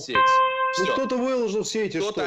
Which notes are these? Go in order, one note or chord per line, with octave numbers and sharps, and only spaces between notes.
C5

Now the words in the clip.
В сеть. Ну, кто-то выложил все эти Кто-то что?